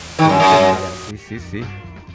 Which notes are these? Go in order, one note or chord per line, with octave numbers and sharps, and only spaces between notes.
D#3
F#2
F#2